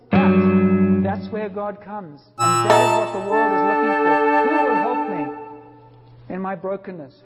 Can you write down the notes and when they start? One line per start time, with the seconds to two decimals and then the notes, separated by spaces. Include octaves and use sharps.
0.13 G2 F#3
2.40 A#2 E6
2.70 A4 D#5 E5 A5 A#5
3.29 D4 A4 G5 A5